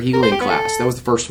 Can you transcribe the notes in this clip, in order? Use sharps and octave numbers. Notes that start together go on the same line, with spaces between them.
A#4
C5
G4
B3
A4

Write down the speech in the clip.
healing class. That was the first